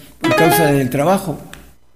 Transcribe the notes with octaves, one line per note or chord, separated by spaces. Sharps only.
E4
D#5
G#4
F4
G#4